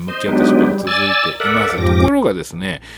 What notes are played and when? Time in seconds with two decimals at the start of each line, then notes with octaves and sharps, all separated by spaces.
0.08 C5 D#5
0.28 F#3 G#3 B3 D4 D#4 G4
0.67 G3
0.87 D5 G#5 E6 A6
1.40 A4 A#4 D5 E5 F#5
1.78 F2 G#2 F3 G4 D6 A#6